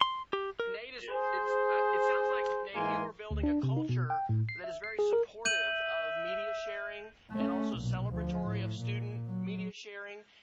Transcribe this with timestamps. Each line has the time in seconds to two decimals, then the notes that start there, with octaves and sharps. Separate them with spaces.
0.01 C6
0.33 G4
0.60 A#4
1.10 G#4 C5
2.74 G#2 E3 G#3 A#3 G#5 C6
3.31 D2
3.43 D4
3.63 C3
3.77 D#4
3.89 B2
4.10 G5
4.29 A2
4.49 C7
4.64 E5
4.84 C7
4.99 G#4
5.13 A#4
5.45 E5 G6 D#7 F#7
7.31 A3 C#4
7.78 B1 A#2
8.12 D2 F3
8.42 A2
8.81 A#2
9.27 F#3